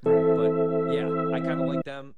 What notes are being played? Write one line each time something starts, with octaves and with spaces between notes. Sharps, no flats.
E3 C4 A4 E5